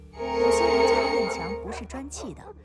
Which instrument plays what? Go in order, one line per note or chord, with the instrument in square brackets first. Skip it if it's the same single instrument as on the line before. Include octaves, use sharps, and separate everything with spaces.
[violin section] A3 C4 G#4 A#4 C#7